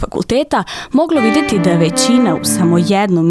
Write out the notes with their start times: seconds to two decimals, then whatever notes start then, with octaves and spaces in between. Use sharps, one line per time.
1.16 D4 G4
1.53 E3 D4
1.93 C4 D4
2.40 A2 D3